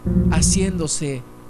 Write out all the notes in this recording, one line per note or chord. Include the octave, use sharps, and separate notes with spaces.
A#1 D#2 A#2 F3 F#3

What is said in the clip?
haciéndose